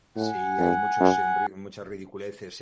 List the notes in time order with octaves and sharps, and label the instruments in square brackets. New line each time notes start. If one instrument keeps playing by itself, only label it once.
[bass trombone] A2 [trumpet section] F#5 G#5
[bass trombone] F2
F#2